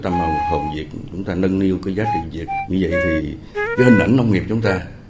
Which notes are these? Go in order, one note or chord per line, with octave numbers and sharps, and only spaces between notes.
G#5
G#5
G5
C#5
G#4
A#4
B4
A#4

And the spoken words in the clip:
tâm hồn, hồn việt chúng ta nâng niu cái giá trị việt. Như vậy thì cái hình ảnh nông nghiệp chúng ta